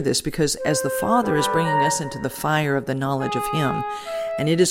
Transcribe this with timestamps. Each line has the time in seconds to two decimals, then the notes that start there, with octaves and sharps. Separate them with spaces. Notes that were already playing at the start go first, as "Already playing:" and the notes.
0.58 C5
1.22 G3 G4 A4 B4
1.64 C#5 A#5
3.21 G#4
4.06 E5